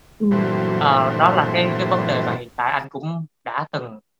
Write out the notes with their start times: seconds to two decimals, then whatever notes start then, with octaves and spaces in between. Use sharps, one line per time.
0.31 G2 A#2 E3 F#3 A3 C4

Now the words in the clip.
Uhm. ờ, đó là cái cái vấn đề mà hiện tại anh cũng đã từng